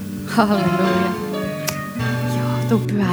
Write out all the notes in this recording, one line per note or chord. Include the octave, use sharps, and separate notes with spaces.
D#3 E4 F4
G#3
C#5 D#5
G#3 D4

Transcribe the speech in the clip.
halleluja. Tuu pyhä